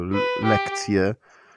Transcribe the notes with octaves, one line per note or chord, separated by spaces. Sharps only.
B4
G4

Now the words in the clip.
lekcje